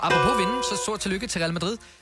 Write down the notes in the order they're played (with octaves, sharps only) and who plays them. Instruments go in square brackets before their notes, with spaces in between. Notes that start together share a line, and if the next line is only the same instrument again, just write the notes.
[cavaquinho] F#4 B4 C5 D6